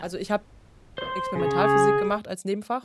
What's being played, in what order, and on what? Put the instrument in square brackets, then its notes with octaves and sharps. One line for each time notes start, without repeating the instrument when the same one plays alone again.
[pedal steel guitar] C5 C6
[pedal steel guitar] C#3 C#5 [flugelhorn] G#4